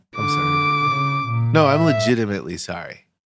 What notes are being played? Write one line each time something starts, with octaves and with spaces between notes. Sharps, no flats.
D3 D6
C#3
A#2
A2 E5